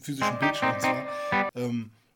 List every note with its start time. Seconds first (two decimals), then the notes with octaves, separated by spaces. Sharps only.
0.21 G#3 C4 D5
0.42 D#4 G4
0.62 C4 D#4
0.84 C4 D#4
1.05 D5
1.32 G3 B3